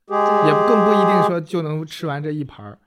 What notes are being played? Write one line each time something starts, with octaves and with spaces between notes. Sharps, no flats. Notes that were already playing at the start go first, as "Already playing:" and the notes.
G#3 G4 G#4